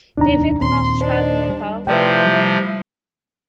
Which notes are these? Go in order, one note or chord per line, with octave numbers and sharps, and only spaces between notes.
D1 E2 C3 D4 D#4 A#5
D#2 A#2 C4 C6
D4 D#4 C5
G3
C3 F3 A3 E4 F4 B4 D5 G5
G3